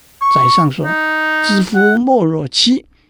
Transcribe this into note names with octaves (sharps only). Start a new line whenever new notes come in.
C#6
D#4
F#5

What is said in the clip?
宰相说：“知夫莫若妻，